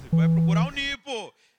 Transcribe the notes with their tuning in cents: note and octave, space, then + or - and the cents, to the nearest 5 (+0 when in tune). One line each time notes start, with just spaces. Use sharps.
E3 -5